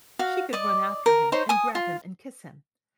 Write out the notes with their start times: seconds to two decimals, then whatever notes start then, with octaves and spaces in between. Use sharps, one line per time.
0.19 F#4 F5
0.53 D5 D#5
1.06 A#4
1.32 D#4 C5 C#5 C6
1.49 G#5 D#6
1.75 F4